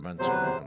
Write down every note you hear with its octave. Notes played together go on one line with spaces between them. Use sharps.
E2 C3 F#3 C5
B4
C5